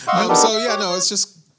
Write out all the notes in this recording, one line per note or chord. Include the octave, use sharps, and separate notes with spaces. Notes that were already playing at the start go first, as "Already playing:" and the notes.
D#5 F5 F#5 C6 C#6 E6
B3 D4 D#4 G4 A4 A#4
E5
G4 C#5
C#5